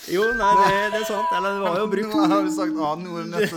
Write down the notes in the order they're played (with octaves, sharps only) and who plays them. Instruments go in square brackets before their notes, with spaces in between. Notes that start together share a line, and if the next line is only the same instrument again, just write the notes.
[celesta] G6
B5
E5
B5
D#4